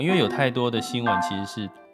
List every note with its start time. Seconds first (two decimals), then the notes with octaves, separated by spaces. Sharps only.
0.09 B3 F4 F#4 A#6
0.77 B3
1.06 F5 A5 C6 D6 G6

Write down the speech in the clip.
因为有太多的新闻其实是